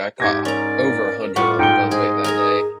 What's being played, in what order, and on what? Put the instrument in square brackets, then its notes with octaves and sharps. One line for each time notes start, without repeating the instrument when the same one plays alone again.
[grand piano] G#2 G#6 A#6 [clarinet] G4
[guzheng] C#4 A#5 [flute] A#4 [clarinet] D5
[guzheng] A2 G3 D5 [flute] F4 [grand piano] F#5 [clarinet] C#6
[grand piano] G#2 C#7 G7 [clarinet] G5
[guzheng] G#4 [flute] C5 [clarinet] D#5
[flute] G#4 [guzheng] A#4 G#5 A#5